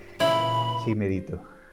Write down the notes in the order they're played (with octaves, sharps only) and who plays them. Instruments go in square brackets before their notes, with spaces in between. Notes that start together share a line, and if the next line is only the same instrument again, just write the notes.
[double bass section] A#2 C#3 E3 [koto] E4 [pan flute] B5